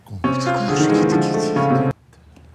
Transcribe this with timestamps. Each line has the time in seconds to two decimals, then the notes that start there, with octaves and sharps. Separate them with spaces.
0.24 C3 C#4
0.46 F4
0.68 D3 G#4
0.79 D#3
0.89 E3 G#3
1.01 D#3
1.12 D3 F3
1.34 A3
1.56 C#3 C#4
1.71 C3